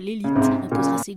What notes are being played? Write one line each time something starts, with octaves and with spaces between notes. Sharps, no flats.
C#3
G#2 C3
A#2 C#3